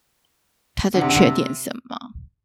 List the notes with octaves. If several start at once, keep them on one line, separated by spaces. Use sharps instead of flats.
D3
C3
D3
C3